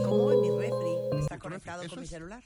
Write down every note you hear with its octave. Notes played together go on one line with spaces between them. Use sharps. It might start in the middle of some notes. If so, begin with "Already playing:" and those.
Already playing: B2 G#3 B4 C5 D5
G#4
B4
C5
D3 C5